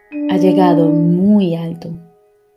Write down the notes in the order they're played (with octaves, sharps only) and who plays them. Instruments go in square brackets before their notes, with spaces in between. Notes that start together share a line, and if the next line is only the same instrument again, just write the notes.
[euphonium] D4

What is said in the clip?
ha llegado muy alto.